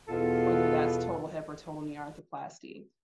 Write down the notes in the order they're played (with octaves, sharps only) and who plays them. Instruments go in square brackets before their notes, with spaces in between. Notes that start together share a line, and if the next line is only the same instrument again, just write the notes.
[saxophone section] E2 B2 B3 F4 A4